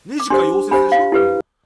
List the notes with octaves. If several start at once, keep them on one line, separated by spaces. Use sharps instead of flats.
D6
D4 G4 C5 C6
D4 G4 C5 B5
F5
E4 G4 B4